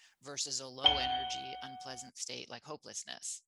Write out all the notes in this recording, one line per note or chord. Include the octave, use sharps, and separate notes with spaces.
F#5 G7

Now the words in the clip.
versus a low energy unpleasant state like hopelessness.